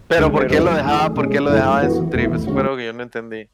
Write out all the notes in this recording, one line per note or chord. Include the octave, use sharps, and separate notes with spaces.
D2 D3 G#3 D4
F#2 C#3 F#3 A3 E4
E3 A3 D4 G#4
B2 G#3 C#4 G#4
F#2 D3 A3 E4
E3 B3 F#4
E2 B2 A3 E4
D3 G#3 C#4 F#4